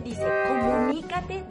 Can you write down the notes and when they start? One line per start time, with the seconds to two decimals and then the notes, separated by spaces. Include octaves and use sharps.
0.16 G4 C5 D#5 G5
0.67 D4 A4 D#5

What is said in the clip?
dice, comunícate